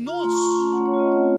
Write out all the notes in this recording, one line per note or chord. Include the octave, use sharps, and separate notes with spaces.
F4 A#5
A3 C6
C#6
F4 C6
C#4 A5
A3 F#5
C#5
F4
D#5
C4 C#5